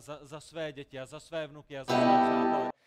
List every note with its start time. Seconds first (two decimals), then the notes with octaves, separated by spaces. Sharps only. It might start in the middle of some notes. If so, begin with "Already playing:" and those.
1.88 G3 B3 E4 G4 A4 D#5